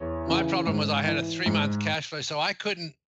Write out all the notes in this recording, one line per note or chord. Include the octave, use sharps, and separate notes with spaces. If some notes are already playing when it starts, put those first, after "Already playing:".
Already playing: E2 C#5
C#3 E3
G#2
E3
G#2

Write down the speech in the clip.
My problem was I had a three month cash flow, so I couldn't.